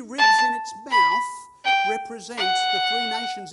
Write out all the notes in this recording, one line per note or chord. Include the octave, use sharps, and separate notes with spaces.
A5
B5
G5
F#5